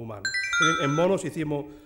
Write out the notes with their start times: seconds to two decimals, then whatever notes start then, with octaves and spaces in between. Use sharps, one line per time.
0.25 G6
0.34 B6
0.44 D7
0.53 F6
0.62 E6